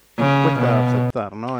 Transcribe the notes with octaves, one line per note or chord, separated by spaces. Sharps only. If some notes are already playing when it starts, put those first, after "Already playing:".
C#3
B2